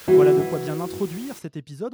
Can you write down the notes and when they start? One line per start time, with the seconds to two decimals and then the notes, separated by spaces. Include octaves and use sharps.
0.08 E3 F#4
0.39 E3